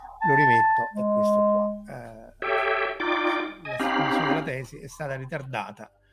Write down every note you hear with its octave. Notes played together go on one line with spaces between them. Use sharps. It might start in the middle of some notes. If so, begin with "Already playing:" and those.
A5
G#3
G4 A4 C#5 E5 G5
D#4 F4 D5 G5 D6
D#5 G#5
C4 C#4 D#4 G4 F5 B5